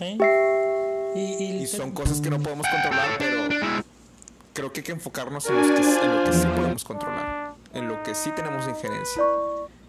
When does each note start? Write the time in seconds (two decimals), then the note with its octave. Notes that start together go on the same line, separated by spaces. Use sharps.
0.20 G4 E5 C7
2.05 D3
2.64 F#5 G5
2.91 A4 G5
3.03 A4 C#5
3.20 D4
3.50 D4
3.62 G#3 E4
5.43 D4 F#4 A#4 D5 G#5
5.80 F4 C5
6.23 E2 F3
6.94 D4
7.74 D#4
8.83 B4
9.16 E4 D5 C#6